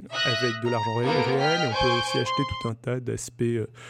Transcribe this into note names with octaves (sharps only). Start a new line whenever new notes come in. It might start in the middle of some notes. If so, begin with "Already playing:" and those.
E5 D#6 F#6 A#6
A#5
A#3 B3 F4 A4 A#4 D7
D#5 G5 F6 B6
C5 G#5 C#6 G6 D7
C6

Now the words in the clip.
avec de l'argent réel, et on peut aussi acheter tout un tas d'aspects euh,